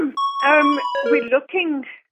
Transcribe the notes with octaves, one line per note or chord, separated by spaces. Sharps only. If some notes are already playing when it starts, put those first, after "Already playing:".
C#6
C#6
C#6
B5
B5
C#5
A#4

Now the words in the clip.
um, we're looking.